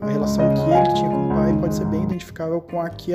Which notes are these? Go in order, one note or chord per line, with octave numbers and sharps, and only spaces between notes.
G#3
C#2
C#3 D#5
C#2
F5
F3 G#5
G#3
C#3
C#2
D#3
G#3
G#2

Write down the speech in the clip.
A relação que ele tinha com o pai pode ser bem identificável com a que